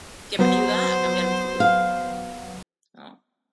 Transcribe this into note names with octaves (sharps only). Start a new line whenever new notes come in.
F#3 B3 C5
F5